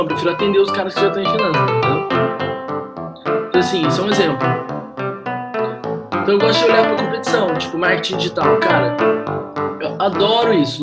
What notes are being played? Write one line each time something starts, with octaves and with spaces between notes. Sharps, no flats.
G1 B4
B4
F2 E3 C5
G2 D5
E3 G3 B3 E5
E2 D5
C5
C3 G3 B4
A4
G1 G4
F2 C3 F3 A3 C4
G1 C4
G2 D3
E2
D3 F3 A3
F2 B3
C3 E3
D2 C4
C3 E3 B3
D2
C3 G3
B1 B3
B2 A3
A1
G2 F3
B1 D4
E4
A2 F3 A3 E4
D4
A1 C4
A2 E3 B3 C4
B3
F2 C4
E3 A3
A1
G2 D3 A3
E4
B1 D4
A2 F3 A3
G1
G2 D3
A1
G2 E3 A3
A1 E4